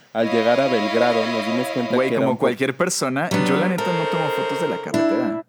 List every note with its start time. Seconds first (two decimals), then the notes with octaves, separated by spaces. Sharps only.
0.20 E4 C#5 D#5 F5
3.31 F#3 G3 B3 D4
3.78 C#3 D#4 A4 A#4 C5
4.94 D4 E4